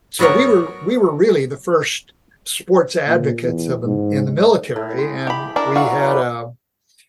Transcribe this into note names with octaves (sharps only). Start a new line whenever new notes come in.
F#3 B3 F#4 A#4 C#5
A#2
E2
G#2
A2
G#4 C6
G4 B5
D4 E4 A#4 D5
E3 F#3 F#4 F5 F#5
A#4 B4 D5